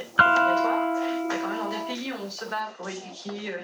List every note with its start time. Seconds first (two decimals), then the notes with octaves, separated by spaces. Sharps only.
0.19 E4 F5 C6 F6 F#6